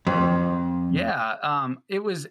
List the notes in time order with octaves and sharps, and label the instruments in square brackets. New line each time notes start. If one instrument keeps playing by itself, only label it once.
[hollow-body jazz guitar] F2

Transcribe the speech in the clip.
Yeah, um, it was.